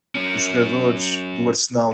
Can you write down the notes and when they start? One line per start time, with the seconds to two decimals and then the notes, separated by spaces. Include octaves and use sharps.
0.15 F#3 C#4